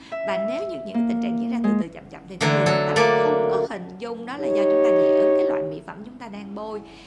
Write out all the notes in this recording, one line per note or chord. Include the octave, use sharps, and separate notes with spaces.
E5
A#3
G#3
D3 E3 A3 A#5
F#3 A4
A3 A#3 D5
D#4 G4 C#5